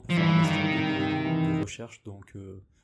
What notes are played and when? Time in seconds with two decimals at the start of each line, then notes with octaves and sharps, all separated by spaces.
0.10 F3
0.17 G2 E3
0.44 G2 D#3
0.71 C3
0.98 C3
1.25 E3